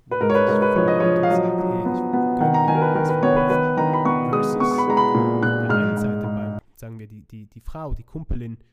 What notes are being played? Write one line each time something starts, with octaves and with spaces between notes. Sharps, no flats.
B4
G#2 A#4
C#5
B4
G#2 A#4
B4
F3 C#5
D#5
F3 C#5
F5
F#3 D#5
F#3
B3
B3
D#3 F#5
A#5
D#3 G#5
A#4
B4
D#3 A#4
B4
B3 C#5
B4
D#3 B4
D#3 A#5
B5
B3 C#6
G#3 D#6
B3 C#6
C#6
B5
G#3 A#5
B5
A#2
A#2 F#6
G#2 F6
G#2
G#2